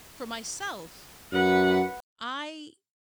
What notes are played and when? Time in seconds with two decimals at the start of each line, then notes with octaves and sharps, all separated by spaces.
1.32 F#2 B4 F#5